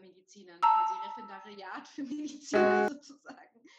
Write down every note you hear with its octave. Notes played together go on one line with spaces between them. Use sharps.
A5 A#5 E6
G#3 F#4